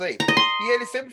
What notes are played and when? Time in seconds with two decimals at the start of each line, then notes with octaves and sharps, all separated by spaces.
0.20 A#5
0.28 D#5
0.37 C6